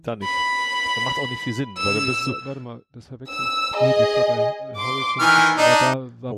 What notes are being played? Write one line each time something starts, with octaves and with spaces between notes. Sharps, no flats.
B5
E6
E6
G#4 D#5
C6 D6
D#3 E3 G#5 F6
D4 D#4 D#5